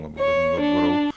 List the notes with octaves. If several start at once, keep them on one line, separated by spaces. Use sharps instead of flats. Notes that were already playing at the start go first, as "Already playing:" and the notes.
C#5
D4